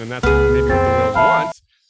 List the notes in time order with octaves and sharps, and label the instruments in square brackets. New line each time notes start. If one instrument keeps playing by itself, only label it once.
[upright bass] C#2 [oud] B3 G#4 [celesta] F6
[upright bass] F2 D#3 [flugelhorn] C4 [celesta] A6
[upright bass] E3 [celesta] E5 A5 B5 [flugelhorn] F5